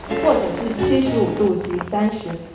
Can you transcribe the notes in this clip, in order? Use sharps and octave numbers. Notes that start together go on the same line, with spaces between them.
D#2 G3 C#4 F4 A4 F5
C#4 F#4 D5
E2 A#2 B3 C#4 D#5 A#5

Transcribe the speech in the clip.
或者是七十五度 C 三十